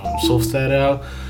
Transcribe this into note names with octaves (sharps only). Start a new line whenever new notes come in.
F5
A5
E4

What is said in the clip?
szoftverrel,